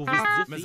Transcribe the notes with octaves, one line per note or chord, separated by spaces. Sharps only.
C4
G4
A3
G#4